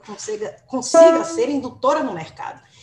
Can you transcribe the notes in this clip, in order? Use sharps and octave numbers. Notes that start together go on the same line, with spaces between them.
E4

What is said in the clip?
consiga, consiga ser indutora no mercado.